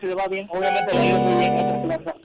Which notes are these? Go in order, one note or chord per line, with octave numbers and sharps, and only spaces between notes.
G#4 C5 F#5 G5
C#2 G#3 B3 G4 A#4 D5 F#5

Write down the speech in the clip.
si le va bien. Obviamente le ha ido muy bien en otras plata-